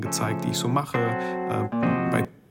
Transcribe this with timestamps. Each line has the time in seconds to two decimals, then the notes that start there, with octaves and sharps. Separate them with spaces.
0.05 C#3 F3 A3 C#4 A4
0.94 F#3 C4 F#4 A4 C5
1.72 A#2
1.82 C3 F3 C4 F#4 C5 D#5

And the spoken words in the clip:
gezeigt, die ich so mache. Äh, bei